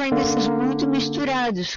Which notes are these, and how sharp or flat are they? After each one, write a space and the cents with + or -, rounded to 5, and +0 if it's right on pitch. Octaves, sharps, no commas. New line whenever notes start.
D3 +0 A#3 -5 C#4 -35